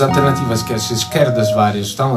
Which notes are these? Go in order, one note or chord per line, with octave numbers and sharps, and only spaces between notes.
F2 F#5 A#5 D#6
D#5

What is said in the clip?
alternativas que as esquerdas várias estão